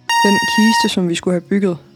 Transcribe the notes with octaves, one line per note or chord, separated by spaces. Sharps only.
A#5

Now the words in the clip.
Den kiste, som vi skulle have bygget